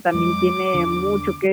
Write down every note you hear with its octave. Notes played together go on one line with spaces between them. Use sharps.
F2 F#3 G#3 D6
E2 D3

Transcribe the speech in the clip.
también tiene mucho que